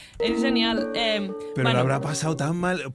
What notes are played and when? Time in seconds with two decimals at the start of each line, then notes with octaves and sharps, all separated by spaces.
0.20 A#4
0.27 A#3 C#4 E4
0.77 D4 A4 C#5
1.26 D4 A4
1.64 C#5
1.77 C#4 G4 A#4
2.01 C#5
2.25 C#4 G4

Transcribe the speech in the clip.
És genial. Eh, Pero bueno, lo habrá pasado tan mal.